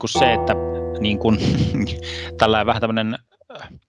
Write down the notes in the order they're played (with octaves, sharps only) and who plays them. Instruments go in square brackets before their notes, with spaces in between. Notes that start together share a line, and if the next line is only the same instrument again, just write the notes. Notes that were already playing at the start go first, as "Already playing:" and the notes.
[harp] E2 [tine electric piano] F4 [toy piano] G#4 G5 A#5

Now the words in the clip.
kuin se, että niin kuin, tällainen vähän tämmöinen